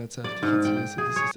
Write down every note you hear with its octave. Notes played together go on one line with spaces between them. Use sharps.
D5
G#2
G5
G#4
C#5